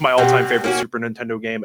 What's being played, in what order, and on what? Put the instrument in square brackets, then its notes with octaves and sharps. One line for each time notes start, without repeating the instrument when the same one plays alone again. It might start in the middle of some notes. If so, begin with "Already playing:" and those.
[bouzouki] B2 G3 C4
A#3 C#4 F#4